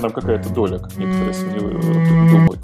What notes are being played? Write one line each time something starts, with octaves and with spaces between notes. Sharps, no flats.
F#2
F#3
E3